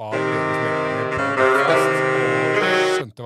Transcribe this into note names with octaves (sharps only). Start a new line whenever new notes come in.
C3 D#3
C3
C#3
C3
C#3
E3
C3 D#3
G#3
D#3 F#3